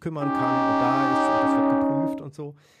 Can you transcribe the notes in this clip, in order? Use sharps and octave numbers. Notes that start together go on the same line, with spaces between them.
C#4 D#4 G4